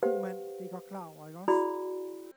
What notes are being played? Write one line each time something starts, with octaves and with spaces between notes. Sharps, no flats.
G4 B4 C5 F5 F#5
E4 F#4 G#4 D5 G5 B5